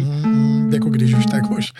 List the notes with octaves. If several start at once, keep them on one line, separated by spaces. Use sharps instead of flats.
A3
G#3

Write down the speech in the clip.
Mm, mm, mm, jako když už, tak už.